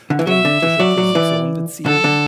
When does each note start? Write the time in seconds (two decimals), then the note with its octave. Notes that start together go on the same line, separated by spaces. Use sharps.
0.10 D3
0.19 E3
0.27 F#3 E5
0.45 D3
0.62 E3
0.79 F#3 D5
0.98 F#3
1.15 E3
1.86 D3 A4
2.04 D3